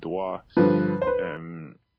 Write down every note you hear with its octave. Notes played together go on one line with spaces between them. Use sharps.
G2 D3 F3 B4
C5
B4